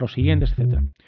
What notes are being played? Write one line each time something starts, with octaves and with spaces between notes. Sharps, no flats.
F#2
F1
B2
C#2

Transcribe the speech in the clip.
los siguientes, etcétera.